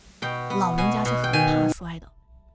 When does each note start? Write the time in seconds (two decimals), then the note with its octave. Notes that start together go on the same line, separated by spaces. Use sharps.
0.22 B2 G5
0.50 B3
0.78 B2 G#5
1.05 B2
1.24 G5
1.33 D#3 G#5